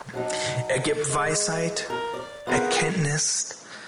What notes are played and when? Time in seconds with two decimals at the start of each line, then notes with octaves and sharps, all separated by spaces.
0.13 F#2 D4 D#4
1.10 G#3
1.90 A#4
2.13 D5
2.47 B3 C4 F4 G#4 A#4